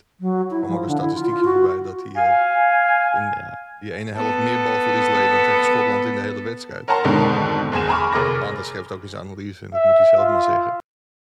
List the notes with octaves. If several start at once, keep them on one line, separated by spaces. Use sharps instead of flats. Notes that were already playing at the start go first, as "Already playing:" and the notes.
F#3
E4
F3
D3
E4
F4
F4
F#4
F5 G#5
B3 A4
A#4 C#5 F#5 A5 A#5 C6
F2 G#2 B2 D3 D#3
F#1 E2 G#4 G#5 E7
G#5 A#5 B5 C#6 D6 F6
F1 G#4 A#4 D6 A#6
E5
F4